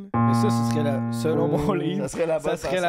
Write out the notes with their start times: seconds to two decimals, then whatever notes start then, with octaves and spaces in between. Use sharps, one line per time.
0.14 A#2
1.33 D3